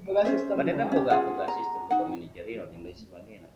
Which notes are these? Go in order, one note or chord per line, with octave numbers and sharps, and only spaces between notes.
C#4 C5 E5
C#4 G4
F4 G#4 F#5
A#5
D#4 F#5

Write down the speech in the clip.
Boga sistem doang. boga boga sistem, boga manajerial yang lain sebagainya.